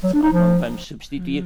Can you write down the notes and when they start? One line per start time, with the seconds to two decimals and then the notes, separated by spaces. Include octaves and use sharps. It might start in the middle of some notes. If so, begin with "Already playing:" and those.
0.03 F#3
0.13 D4
0.23 D#4
0.32 F3